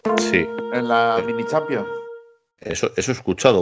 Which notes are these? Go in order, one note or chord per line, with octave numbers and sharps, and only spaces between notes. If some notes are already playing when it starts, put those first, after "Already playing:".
A3 F4 A#4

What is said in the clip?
Sí, En la Sí. mini Champions. eso, eso he escuchado.